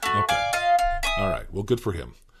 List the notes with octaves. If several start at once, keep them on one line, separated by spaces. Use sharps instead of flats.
A3 F#4
D5 F5 G#5
F4 D#5 F5
F4
E5 G#5 C6 D#6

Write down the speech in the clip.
Okay. All right. Well, good for him.